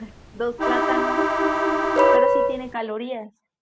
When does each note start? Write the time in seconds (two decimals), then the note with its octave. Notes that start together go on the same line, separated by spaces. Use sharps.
0.60 D#4 E4 G4
1.96 B4 C#5 B5